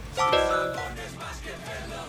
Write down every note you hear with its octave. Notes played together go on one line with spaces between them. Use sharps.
C5 F#5 A5 D6 E6
E4 F#4 B4 C5 D5 D#5
E6 F#6
F#5